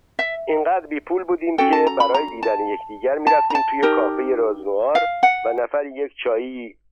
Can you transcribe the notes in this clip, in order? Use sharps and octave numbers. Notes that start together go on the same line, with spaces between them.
E5
C#4 F#4 A4 G5
A5
A#5
B5
A#5
A5
A5
A#5
A5
D#4 G4 A#4
F5
F#5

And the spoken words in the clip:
اینقدر بیپول بودیم که برای دیدن یکدیگر می‌رفتیم توی کافه رازنوار و نفر یک چایی